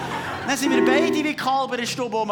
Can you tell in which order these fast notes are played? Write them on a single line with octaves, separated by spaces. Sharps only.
E4 B3 G4 F#4